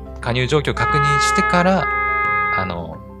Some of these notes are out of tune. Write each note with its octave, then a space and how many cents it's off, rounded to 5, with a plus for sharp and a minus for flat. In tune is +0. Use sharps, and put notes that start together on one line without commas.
G#4 +30
G#4 +0